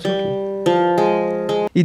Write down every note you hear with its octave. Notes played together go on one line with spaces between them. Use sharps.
G3
F3
G#3
G#3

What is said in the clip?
sei o quê. E